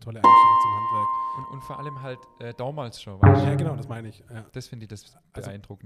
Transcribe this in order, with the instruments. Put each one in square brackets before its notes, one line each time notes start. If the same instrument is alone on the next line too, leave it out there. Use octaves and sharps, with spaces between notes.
[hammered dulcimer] A#5 C6
[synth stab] G2 C#3